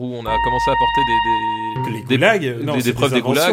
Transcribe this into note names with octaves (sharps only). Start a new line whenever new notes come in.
A1 A#5
C3